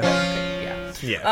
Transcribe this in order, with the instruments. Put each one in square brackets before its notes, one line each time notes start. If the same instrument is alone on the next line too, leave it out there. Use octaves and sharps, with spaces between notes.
[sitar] F3 C#4 F4